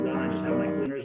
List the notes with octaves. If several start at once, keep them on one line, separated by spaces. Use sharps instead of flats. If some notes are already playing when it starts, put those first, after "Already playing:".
Already playing: F#2 D#3 G3
F#2
D#3 G3